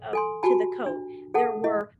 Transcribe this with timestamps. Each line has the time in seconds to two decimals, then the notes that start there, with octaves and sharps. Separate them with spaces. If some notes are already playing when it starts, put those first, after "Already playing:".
0.13 A4 G#5 C6
0.43 F#4 G4 G#5 A5 B5
0.86 D4
1.34 G#4 A4 F#5 A5
1.64 E4 D#5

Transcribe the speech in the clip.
uh, to the coat. There were